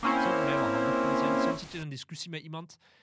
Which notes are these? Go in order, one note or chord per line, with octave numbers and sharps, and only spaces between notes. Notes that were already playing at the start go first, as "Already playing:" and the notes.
A#3 C4 C#4 E4 C5